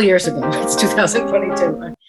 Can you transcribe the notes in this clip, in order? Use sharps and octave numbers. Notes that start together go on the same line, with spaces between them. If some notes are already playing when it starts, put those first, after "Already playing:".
A#3
D#4 G4 C5
A#3
D#4 G4 C5
G#3
C#4 G4 C#5
G#3
C#4 G4 C#5
A#3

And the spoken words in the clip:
of years ago, it's 2022, I,